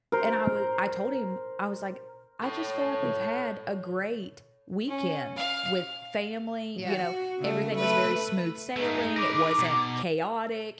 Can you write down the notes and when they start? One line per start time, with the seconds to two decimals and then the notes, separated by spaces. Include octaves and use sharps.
0.12 A#4 C5
2.42 A4 C#5
4.88 C#4
5.36 F5
6.84 F#4
7.39 C#3 A3
7.76 A3 B4
8.77 G#2 A3 D#4 G#4
9.17 A#4 B4 D6
9.59 B2 A#5